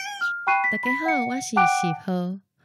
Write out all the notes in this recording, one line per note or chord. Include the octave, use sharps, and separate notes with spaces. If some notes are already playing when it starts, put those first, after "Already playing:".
F6
G5 B5 C#6 F#6 C7 D#7
B6
B5 B6
F#5 C#7
F#5 G5 A5 D6 F#6 D7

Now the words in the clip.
大家好，我是十号。